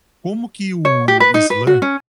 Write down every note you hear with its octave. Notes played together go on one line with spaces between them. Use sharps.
C#5
G4
B4
D#4
B4
F#4
C#4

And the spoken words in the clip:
como que o, o Islã